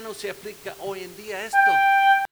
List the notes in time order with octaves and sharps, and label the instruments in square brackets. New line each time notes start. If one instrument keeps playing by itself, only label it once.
[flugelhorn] G5